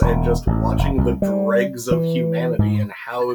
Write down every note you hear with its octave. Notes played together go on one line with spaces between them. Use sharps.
E1
A1
F1
C2
G3
E3
G#2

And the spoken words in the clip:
and just watching the dregs of humanity and how